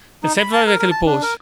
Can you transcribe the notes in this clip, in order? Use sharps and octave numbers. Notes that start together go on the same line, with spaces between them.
D#4
B5
A5
A#4
A#4
A5
D4
A#4